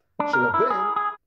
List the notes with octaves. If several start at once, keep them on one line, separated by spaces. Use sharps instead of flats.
D4
A#4
E4
G#4
G#4